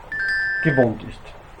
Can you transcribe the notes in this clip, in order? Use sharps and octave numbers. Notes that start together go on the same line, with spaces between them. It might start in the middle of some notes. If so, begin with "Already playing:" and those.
A6
G6
A6